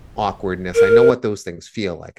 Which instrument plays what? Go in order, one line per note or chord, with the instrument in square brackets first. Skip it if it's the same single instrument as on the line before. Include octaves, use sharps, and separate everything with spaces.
[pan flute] A#4